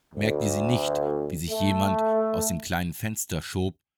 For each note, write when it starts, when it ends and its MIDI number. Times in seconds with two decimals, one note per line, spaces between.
0.14 1.37 38
1.49 2.64 57